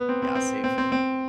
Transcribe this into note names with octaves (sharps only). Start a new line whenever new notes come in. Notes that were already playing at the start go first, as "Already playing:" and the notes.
Already playing: B3
C4
C4
C4
C4
C4
C4